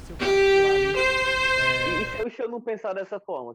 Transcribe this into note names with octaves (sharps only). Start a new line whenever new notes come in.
G4
C5